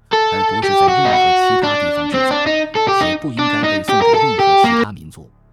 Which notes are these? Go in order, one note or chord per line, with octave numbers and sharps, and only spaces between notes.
A4
G4
F#4
D#4
F#4
D4
C4
D4
D#4
A4
G4
D#4
D4
D#4
G4
A#4
A4
G4
A#3